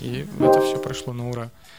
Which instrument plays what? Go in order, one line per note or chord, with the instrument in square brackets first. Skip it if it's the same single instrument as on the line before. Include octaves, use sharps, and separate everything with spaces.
[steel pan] D#4 G4 C5